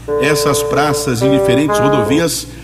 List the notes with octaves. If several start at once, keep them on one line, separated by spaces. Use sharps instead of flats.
D3
G3
G#3
F2